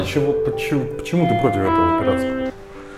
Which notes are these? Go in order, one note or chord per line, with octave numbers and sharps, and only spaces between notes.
F4
E4
C4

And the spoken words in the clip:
И чего- почему, почему ты против этого пиратского?